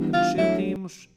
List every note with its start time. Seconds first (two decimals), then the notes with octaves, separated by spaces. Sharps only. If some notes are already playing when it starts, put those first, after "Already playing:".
Already playing: E3 G3 B3 D4
0.13 F4
0.38 F#3 A3 D4 E4